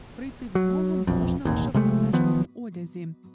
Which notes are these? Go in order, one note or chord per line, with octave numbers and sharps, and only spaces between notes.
F#3
E1 A#1 F2
E1 A1 D#2
C3 G#3 A3
D#3 F3 B3